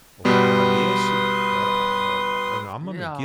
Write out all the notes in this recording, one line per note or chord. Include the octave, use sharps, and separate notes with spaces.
B2 G3 B3 B4 C6 D#6